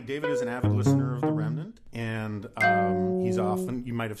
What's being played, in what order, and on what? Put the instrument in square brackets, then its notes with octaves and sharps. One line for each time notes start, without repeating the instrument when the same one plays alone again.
[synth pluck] B4
G#2
C#3
D#3
[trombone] F#3 [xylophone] F5 G6 C7